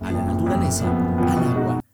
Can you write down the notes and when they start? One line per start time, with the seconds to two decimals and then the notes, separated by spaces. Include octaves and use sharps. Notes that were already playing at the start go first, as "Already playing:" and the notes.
Already playing: F#1
0.10 F2 F3
0.28 F#1
0.46 F2 F3
0.64 F#1
0.82 F2 F3 B3
1.00 F#1
1.18 F2 F3 B3
1.36 B2
1.55 G#3 D#4 F#4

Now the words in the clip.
a la naturaleza, al agua,